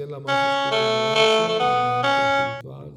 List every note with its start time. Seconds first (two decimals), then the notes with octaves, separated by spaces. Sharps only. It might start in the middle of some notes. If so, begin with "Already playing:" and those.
0.28 C#4
0.71 A3
1.15 A3
1.48 A3
1.59 B3
2.03 C#4